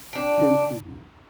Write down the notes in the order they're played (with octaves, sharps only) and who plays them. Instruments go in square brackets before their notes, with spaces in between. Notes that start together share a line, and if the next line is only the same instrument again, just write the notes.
[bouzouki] D4 G5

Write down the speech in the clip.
kämpfen.